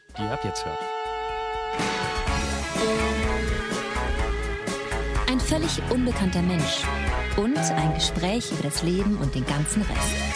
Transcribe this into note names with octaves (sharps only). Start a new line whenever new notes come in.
A4 F#5
A3 E4
E2 C3
E3 G5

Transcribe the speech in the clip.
die ihr ab jetzt hört. Ein völlig unbekannter Mensch und ein Gespräch über das Leben und den ganzen Rest.